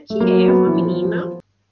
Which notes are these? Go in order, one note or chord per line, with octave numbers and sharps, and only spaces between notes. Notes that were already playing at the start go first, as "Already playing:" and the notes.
A3
F#3 A#3
B3
E3
F3
F3